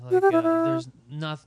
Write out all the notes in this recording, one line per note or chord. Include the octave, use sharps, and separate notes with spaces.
F#4
G4
E4
E4